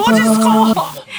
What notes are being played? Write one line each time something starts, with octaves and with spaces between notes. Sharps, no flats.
A3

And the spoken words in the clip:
マジっすか？ね